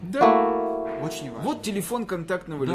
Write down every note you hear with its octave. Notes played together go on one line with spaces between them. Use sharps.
A3 A#3 E4 F#4